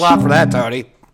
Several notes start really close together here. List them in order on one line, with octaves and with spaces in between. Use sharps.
C#4 G3 B2 D#3